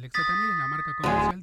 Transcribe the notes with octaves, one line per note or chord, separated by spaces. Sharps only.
D#6 A6 B6
D1 D3 G#3 G#5